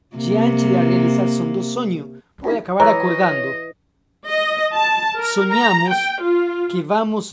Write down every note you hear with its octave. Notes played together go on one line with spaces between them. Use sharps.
C3 A#3
E3 C#5 D#5 A#5
D#5
A5
A#4
A#5
G5
F4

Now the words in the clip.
diante da realização do sonho, pode acabar acordando. Sonhamos que vamos